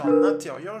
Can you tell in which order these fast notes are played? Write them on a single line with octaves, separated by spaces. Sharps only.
D4 B4 A#4